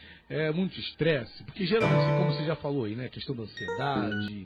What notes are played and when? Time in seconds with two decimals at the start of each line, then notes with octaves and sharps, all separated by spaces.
1.80 D3 E3 D4 A4 B4 D7
3.57 A#6
3.68 A#4
3.81 F#5
3.96 G#2
4.12 F#6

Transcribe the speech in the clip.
é muito estresse, porque geralmente, como você já falou aí, né, questão da ansiedade e